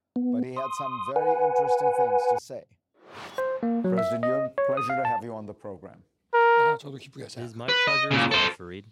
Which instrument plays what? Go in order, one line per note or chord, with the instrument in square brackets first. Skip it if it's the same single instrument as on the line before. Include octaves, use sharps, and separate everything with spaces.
[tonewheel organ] B3
C6 D#6
B4 F#5 G#5
[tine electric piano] C5
A#3
F#3
E5
D#5
C#5
D#6
F5
A5
[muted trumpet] A#4
[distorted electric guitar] B4
D#5
A#2 C#3
A4 C5